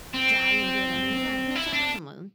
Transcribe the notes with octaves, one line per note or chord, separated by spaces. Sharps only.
C4
E4
D4